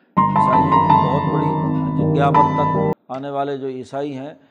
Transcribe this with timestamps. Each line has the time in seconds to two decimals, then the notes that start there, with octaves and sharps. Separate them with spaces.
0.17 G1 A#5 C6
0.36 A5 B5
0.47 C6
0.53 F#2 D#3 A5 B5
0.72 A#5 C6
0.89 G1 A5 B5
1.26 F#2 D#3
1.63 G#1
1.99 G2 D#3 G3 A#3
2.34 G#1 A5 B5
2.73 D#3 G3 A#3